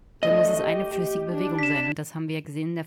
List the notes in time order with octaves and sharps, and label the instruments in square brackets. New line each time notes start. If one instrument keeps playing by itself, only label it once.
[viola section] A3 D4 [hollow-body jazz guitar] D#5
[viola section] G4
D4
[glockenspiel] B6 E7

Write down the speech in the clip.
Dann muss es eine flüssige Bewegung sein und das haben wir ja gesehen in der